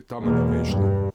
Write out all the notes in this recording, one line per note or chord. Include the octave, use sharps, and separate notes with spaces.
E2 B2 G#3 A#3
G2